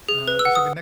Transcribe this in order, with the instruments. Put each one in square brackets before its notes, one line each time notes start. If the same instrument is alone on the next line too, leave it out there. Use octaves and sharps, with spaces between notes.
[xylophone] G#4
B4
E6
F#5
D#6